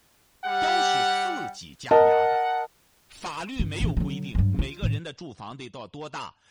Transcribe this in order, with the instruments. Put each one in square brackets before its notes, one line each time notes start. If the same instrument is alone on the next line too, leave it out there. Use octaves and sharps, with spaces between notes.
[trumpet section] G3 G4 F#5
[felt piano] A#4 D#5 A5 [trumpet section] F#5
[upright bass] G2 C#3
A#1 E3
D3 F#3
G2 F#3
F4
A2 D#3